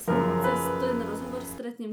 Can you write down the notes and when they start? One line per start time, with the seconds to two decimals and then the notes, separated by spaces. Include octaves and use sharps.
0.07 F#2 C#3 F3 A#4
0.44 B4